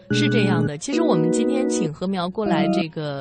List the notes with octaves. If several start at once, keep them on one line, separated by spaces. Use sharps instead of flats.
B2 G#3 A3 D4 G#4 F#6
A#3 D#4 F#4 B4
F#3 G3 E4 D#5 F5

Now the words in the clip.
是这样的，其实我们今天请何苗过来这个